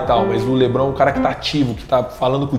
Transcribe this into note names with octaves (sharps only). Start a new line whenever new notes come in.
G3
C4